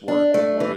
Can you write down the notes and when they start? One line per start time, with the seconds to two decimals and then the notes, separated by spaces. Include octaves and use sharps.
0.08 D4
0.34 A3
0.60 E3